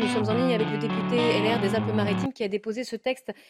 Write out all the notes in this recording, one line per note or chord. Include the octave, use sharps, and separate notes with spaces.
A2 B3
F3
D3
F#3
B2 D#4
G#3
A2
F#3